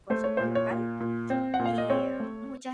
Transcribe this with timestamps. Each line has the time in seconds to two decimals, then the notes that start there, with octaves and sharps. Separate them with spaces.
0.10 A3 C5
0.24 C#5
0.37 C5
0.40 A#2
0.55 C#5
0.71 A#2
1.00 A#2
1.30 C4
1.54 F#5
1.59 A#2
1.65 F5
1.78 D#5
1.90 C4 C#5
2.20 A3